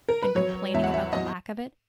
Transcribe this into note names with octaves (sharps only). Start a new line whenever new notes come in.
A#4
B4
F#3 C#5
E2 E5
F#5
E5
F#3 D#5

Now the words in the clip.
and complaining about the lack of it